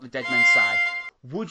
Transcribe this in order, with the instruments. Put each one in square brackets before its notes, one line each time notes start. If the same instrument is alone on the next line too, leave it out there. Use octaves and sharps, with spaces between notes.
[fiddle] F5 C6